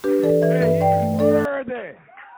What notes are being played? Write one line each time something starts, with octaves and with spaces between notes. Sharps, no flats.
D4 G4 B4
E3 A4 D5
E3 B4 E5
G2 B4 E5
G2 D5 G5
A3
D4 A4 D5